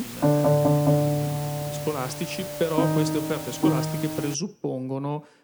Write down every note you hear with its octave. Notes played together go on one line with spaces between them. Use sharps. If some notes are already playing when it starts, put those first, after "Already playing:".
D3 D4
D3 D4
D3 D4
D3 D4
D#3 D#4
D#3 D#4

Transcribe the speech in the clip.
team eh, di, di, scolastici, però queste offerte scolastiche presuppongono